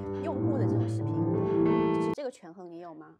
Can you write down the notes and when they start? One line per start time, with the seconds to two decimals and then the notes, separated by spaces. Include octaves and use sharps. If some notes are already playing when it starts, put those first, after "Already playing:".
Already playing: G2
0.35 A2
0.42 A#2
0.52 A2
0.59 G2
0.67 A2
1.01 D3
1.09 E3
1.17 F3
1.26 G3
1.34 A3
1.41 G3
1.49 E3
1.57 A#3
1.66 A3